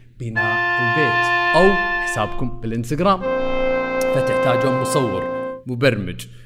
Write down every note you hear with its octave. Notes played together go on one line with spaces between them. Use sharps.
F4 A5
A#1 C4 C5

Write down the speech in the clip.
بناء البيت أو حسابكم بالإنستغرام. فتحتاجون مصور مبرمج